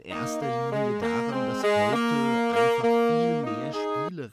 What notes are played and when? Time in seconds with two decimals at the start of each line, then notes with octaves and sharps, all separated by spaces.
0.11 A#3 D#4
0.41 A#3
0.72 G#3
1.02 A#3
1.32 G#3 C4
1.63 G#3
1.93 A#3
2.54 A#3
2.83 A#3
3.43 A#3 D#4
3.73 D#4 G#4